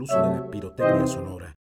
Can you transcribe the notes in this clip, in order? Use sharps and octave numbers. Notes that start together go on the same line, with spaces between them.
C3 F#3 A3 C#5 E5
C3 E3 C4 D#4 C5 D#5